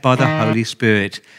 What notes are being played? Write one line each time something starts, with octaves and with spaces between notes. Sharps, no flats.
D#3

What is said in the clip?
by the Holy Spirit.